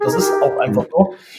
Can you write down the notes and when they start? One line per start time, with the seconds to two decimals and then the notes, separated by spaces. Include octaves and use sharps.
0.01 G#4
0.06 D#4
0.12 A#4
0.18 G4